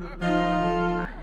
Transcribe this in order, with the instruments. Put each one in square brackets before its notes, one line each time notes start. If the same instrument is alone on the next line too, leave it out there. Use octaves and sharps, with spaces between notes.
[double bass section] F3 [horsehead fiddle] D#4 D#5 [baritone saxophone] F4
[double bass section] F3 [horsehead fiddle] A4